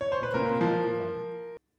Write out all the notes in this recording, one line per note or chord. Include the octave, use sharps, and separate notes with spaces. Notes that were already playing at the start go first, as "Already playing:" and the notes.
C#5
C5
B4
A#2 A#4
F3